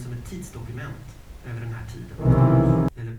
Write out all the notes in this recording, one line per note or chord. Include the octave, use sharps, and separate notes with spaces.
B1 C3 D#3 E3